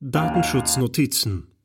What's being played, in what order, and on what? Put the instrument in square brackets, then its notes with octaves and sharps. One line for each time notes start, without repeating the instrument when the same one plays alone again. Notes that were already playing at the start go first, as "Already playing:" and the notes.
[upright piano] D#2 F5 G5
F5